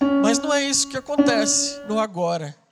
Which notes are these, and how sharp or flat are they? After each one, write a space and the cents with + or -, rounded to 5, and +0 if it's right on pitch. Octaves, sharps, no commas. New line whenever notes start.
C#4 +10
C#4 +40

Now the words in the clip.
mas não é isso que acontece no agora.